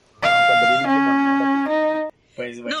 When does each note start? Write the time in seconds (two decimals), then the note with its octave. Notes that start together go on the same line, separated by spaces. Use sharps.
0.23 F5
0.87 C#4
1.68 D#4